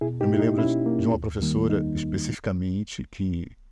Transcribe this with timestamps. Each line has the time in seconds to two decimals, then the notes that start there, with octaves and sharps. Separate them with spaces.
0.01 B2 E4 G#4
0.21 D#4 G4
0.30 A#3 E4
0.39 D#4
0.58 B2 C#4 E4
0.86 A#3
1.14 D#2
1.41 D#3 G3 A#3
1.70 D#4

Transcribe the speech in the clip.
eu me lembro de uma professora especificamente que